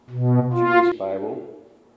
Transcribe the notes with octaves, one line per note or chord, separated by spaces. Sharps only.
B2
F4